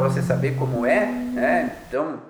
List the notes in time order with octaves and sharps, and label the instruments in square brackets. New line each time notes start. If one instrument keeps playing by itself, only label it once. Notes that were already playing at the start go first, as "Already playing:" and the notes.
Already playing: [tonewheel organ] C3 F3
C3
B3